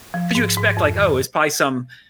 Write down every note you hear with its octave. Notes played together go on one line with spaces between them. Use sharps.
F3
G#2
G#2
F2
D#3